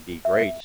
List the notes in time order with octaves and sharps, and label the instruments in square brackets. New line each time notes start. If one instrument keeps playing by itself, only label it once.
[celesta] E5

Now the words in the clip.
degrades